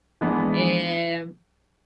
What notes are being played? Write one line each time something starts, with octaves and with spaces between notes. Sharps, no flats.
E3 G#3 B3 D4